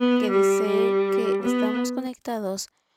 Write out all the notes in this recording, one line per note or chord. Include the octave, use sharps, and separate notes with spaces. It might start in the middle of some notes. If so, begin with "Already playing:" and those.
Already playing: B3
G3
G3
B3